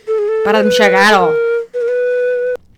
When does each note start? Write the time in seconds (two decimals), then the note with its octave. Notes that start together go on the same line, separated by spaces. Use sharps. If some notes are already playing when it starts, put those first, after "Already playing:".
0.08 A4
0.19 G#4
0.28 A4
0.55 C5
0.63 B4
1.10 A4
1.18 A#4
1.74 B4
1.81 A#4
1.88 B4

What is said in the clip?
Para de me chagar, ó.